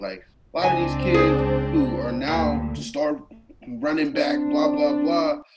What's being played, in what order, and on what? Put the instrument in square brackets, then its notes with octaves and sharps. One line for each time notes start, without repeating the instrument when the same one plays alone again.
[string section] C#2 C4 D4 [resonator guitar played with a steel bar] D#5 G#5
[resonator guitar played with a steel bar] G#4 C5
[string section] D2 A#2 D3 [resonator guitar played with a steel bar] G2
[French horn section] C4 D4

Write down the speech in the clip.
Like a lot of these kids who are now start running back, blah, blah, blah,